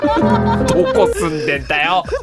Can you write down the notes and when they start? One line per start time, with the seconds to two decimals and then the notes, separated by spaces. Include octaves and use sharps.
0.02 D5
0.21 E1
0.60 C4
0.95 A#4